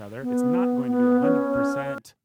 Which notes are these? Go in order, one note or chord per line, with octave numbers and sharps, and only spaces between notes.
B3
B3
C#4